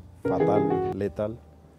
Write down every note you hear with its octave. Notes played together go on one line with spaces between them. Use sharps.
C#3 A#4
E3 G#4
C#3 G#4
F#4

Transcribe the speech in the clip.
fatal, letal,